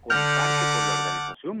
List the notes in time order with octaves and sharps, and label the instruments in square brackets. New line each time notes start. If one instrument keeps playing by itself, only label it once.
[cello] D3 [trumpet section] F#5 A5 D6 [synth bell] F6 G6 F7